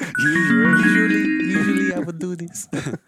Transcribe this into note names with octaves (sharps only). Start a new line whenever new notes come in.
F#6
G#6
F#3 A#6
A#3
F#3
F#6
D#4 G#6
C4 A#6
D#4
D#4
D#4
G#3 G#6
C#4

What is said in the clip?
usually. usually, usually I would do this.